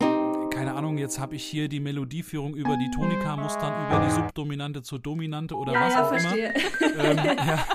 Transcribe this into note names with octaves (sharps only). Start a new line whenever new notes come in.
C4 D#4 G4
B3 G#5
G3 C5
G#3 E5 C#6
E2 G#2 D#4 G5 D6
G#5
A#5 B5 F6 G6 A#6 B6
A#4 E5 B5 E6
G#6 C7
A#6
G6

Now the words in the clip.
keine Ahnung, jetzt habe ich hier die Melodieführung über die Tonika, muss dann über die Subdominante zur Dominante oder ja, was ja, auch verstehe. immer ähm,